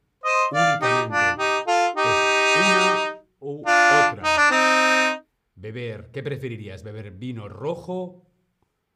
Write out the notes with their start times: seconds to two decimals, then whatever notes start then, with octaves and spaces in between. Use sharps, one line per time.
0.24 C5 D#5
0.53 D5 F5
0.81 D#4 G4
1.10 D4 F4
1.38 D#4 G4
1.67 F4 A4
1.95 D#4 G4
3.66 D4 F4
4.23 D#4
4.37 D4
4.51 C4 D#4